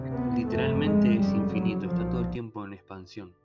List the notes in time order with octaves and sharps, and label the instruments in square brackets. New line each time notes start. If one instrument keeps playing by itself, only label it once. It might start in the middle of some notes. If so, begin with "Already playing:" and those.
Already playing: [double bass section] D2 C3
B3
G1 F2 C3 A3
G#3
F1 F2 C#3 G3
F#3
B1 A#2 F3